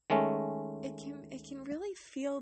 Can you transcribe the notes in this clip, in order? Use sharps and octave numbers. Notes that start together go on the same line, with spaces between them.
D#3 G#3 A3 C#4